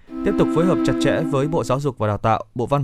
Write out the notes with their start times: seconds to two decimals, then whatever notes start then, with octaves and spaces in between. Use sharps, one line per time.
0.12 C4 E4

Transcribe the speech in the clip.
tiếp tục phối hợp chặt chẽ với Bộ Giáo dục và Đào tạo, Bộ Văn